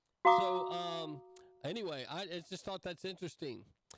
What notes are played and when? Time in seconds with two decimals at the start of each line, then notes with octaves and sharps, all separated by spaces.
0.25 F#4 F5 A#5 D6 D#6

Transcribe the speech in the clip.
So, um, anyway, I, I just thought that's interesting.